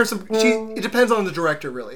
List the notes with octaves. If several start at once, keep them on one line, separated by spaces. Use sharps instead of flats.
A3